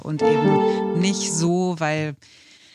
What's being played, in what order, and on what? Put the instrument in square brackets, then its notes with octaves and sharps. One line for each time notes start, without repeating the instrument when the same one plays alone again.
[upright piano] A#3 [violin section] A4
[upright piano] G3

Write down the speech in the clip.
und eben nicht so, weil